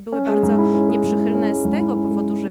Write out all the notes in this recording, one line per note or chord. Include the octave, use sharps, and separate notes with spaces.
C#4
G#3
G#2
E4
C#4
G#3
G#2
E4
C#4
G#3
G#2
E4
C#4
G#3